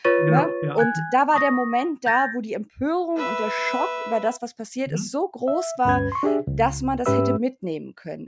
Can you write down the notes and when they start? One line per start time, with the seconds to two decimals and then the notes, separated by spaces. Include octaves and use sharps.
0.04 F4 B4 C#5 C#6 A6 D#7
0.78 G#5 F#6 G#6
1.34 C#6 D#6 A#6
2.06 G6 A6 A#6
3.16 B4 E5
5.48 E5
5.85 D2 G2 C#4 B4 G#6
6.12 C6 C#6
6.23 D4 G4 G#4 E5
6.47 C#2
7.06 G#2 C#4 G4 B4 E5 E6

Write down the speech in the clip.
Ja, genau, ne? ja. Und mhm. da war der Moment da, wo die Empörung und der Schock über das, was passiert mhm. ist, so groß war, dass man das hätte mitnehmen können.